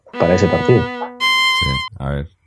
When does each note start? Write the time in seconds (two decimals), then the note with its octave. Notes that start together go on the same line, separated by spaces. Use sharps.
0.15 B3
1.21 C6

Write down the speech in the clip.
para ese partido. Sí, a ver.